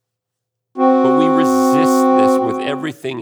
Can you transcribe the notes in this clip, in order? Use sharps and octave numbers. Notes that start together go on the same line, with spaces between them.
C4 F#4